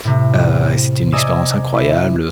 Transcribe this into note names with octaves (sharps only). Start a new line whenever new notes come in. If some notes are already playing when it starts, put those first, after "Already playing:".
A2 C3
D5 D#5 G#5 A#5 D#6 E6
E4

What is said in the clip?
Euh, C'était une expérience incroyable,